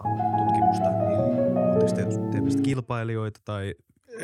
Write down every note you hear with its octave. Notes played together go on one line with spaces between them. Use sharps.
A2 G#5
F#5
A2 G#5
G#5
F#3 F#5
E5
A2
D#5
B2 C#5
C#5
F#3
D#5
A2 A4
A2
C#3